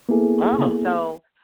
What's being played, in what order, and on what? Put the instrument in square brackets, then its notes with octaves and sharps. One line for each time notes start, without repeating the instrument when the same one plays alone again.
[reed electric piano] A#3 B3 E4 G#4 A4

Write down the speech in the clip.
Oh. So